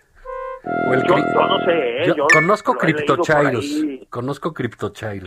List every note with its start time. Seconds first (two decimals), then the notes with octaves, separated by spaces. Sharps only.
0.24 B4 C5
0.65 E1 E5 F5
2.30 A6 C#7